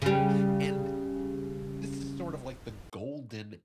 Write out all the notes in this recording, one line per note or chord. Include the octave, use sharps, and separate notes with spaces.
C#3 G3